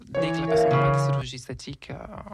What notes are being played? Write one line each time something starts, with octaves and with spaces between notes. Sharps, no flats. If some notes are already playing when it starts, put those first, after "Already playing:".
E3 C#5
A#4 E5 F5
C#3